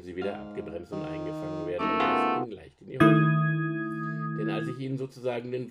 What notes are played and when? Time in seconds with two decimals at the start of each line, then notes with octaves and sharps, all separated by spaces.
0.21 G#2 F5
0.92 D#3
1.79 F#1 A3 D#4 A#4 D6
2.00 C#3 B3 F4 F#4 G#4 F#5
3.00 D#3 A3 E4 D#6 G#6